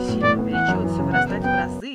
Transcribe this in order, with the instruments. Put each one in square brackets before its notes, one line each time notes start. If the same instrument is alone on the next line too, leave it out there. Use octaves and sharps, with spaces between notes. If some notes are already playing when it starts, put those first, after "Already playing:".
Already playing: [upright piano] F#3 B3
A2
[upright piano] A2 [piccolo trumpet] D5
[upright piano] B3
[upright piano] E3 [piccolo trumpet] F#5
[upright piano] F#2
E3
C#3
[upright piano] B3 [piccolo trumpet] F#5
[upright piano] F#2
[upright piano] B3 [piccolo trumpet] G5
[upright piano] B3